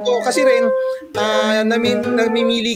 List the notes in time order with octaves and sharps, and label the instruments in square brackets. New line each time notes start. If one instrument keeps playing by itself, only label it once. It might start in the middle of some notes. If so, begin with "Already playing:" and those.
Already playing: [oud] G#3
[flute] E5
D5
C5
[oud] A3 [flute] B4
[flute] D5
C5
D5
E5
A4
[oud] G#3 [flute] G#4
[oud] B3 [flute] G#4
[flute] A4
C5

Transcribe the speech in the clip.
po kasi rin uh, nami, namimili